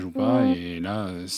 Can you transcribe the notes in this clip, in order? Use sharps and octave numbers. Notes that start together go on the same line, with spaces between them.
C4